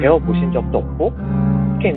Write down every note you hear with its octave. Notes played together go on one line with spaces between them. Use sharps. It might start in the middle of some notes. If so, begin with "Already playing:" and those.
Already playing: C2 C3
F3
C#2 C3
D2 C#3 G3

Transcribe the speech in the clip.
배워보신 적도 없고 어떻게